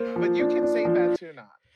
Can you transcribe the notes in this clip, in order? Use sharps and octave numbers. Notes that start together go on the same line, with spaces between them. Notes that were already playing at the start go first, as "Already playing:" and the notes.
Already playing: A#3 C5
F3
D4
D4
F3